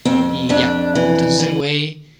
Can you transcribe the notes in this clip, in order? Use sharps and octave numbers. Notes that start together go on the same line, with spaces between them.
F2 C4
F2 D4
E3
E3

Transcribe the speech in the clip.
Y ya. Entonces el güey,